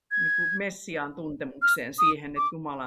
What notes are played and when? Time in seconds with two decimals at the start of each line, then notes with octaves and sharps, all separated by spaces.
0.11 G#6
1.62 F6
1.99 D#6
2.37 D6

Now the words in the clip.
niin kuin Messiaan tuntemukseen siihen, että Jumala